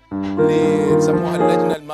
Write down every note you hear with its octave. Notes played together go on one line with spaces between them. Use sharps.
G2
D#3 A#3 F4
G2
D#3 A#3 F4
F3
A#3 D#4 G#4 C#5